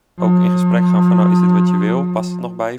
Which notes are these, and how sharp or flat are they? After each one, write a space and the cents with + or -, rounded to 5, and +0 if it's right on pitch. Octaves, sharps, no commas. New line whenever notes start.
F3 +40